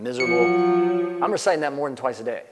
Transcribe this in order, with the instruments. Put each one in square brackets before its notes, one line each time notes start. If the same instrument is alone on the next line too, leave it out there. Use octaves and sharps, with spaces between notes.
[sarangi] F3 [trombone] F#3 [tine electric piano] C#7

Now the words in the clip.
miserable. I'm reciting that more than twice a day.